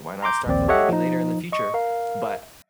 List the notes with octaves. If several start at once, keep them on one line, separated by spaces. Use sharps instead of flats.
A#5 C6 D6 G6
A#1 D#2 C4 D5
G4 A4 C#5 D#5 E5 F#5
F3 D#4
D#5 C#6
A#4 F5